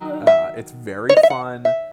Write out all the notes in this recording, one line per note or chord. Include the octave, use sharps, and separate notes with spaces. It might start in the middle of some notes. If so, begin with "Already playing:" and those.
Already playing: D#3 F#3
E5
C#5
D#5
E5
F#5
E5